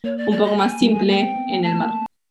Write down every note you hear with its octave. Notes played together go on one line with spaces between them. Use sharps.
A#3 C#5
D5
D5
D#5
G#5
G3
G#3
A3
A#3
B3 G5
C4
B3
A#3
A3 A5
A#3